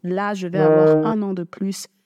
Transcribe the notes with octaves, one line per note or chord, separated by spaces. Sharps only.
D#3